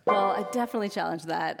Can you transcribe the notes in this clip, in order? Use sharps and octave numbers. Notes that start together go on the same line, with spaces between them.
B4 D5 F#5 C6 D6